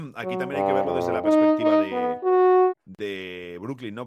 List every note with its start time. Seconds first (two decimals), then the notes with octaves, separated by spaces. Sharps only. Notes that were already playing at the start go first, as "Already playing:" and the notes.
0.23 F#3
0.53 G2
0.84 F2
1.24 D#4
1.60 D#4
1.92 B3
2.23 F#4